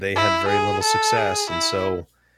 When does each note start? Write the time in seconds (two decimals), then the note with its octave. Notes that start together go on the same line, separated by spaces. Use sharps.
0.16 E4
0.49 G#4
0.84 A4
1.17 G#4
1.51 E4